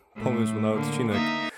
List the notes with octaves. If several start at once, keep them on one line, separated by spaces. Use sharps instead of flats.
A2 A3
D3 A#3
A#3 D#4 E5 A#5